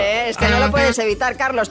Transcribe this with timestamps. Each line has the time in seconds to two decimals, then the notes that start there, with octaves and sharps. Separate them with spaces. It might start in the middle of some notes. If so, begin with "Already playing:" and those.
0.41 D#2 G#3
0.77 A#3